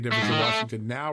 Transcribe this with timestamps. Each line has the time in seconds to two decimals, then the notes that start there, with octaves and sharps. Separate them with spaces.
0.12 A3
0.22 G#2
0.32 D#3
0.42 A3